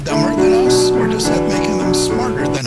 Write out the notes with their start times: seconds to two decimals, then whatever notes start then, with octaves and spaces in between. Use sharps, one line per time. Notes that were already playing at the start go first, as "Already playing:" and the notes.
0.09 D3 A3 E4
0.37 F#3 D4 F#4
0.66 B2 F#3 D4 F#4
0.95 B2 F#3 A3 F#4
1.23 E3 D4 F#4
1.52 E3 D4 F#4
1.81 B2 F#3 D4
2.09 A2 A3 F#4
2.38 E3 D4 F#4